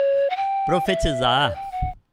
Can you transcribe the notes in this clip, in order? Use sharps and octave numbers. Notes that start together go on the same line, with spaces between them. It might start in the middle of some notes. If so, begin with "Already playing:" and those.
Already playing: C#5
F#5
G5
E5
D5
G5
F#5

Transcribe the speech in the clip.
profetizar